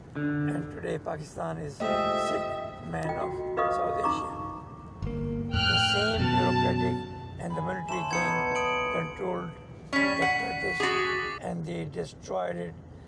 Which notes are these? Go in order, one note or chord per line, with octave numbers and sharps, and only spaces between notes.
D3
C3 F3 G#3 A3 D#5 E5 G5 D#6
F4 D#5 G5
F#4
F4 B4 D#5 F5 C#6 D#6
D#4 A#5 C#6 D6
G1 A#3
F2 A2 G5 F6 F#6
F#2 B2 F#3 A5
G#5 B5
A3 C#5 C6 E7
B3 D#4 A4 G#6 C#7
B4 C#5
D#6 D7 F#7
G3 C#4 C#6 B6
F#5
F#4 G#4 D6 A6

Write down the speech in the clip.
And today Pakistan is sick men of South Asia. The same bureaucratic and the military gang controlled the Turkish and they destroyed it